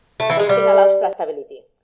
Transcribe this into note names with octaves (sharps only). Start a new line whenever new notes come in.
A3
E3
G#3
G3